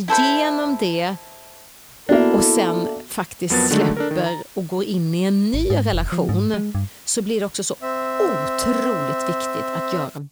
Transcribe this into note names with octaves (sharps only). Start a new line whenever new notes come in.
E4 A4 C5 B5
A#3 B3 D4 E4 F#4 A4 E5
F2 F#3 B3 A#4 A5 A6
D3 D#3 F#3 G#3 A3 D4
D4 A4 A#4
D#3
A#5
G#1
G#2
F1
F3
G#2
G#3
G2
C4 E5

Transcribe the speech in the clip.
igenom det och sen faktiskt släpper och går in i en ny relation så blir det också så otroligt viktigt att göra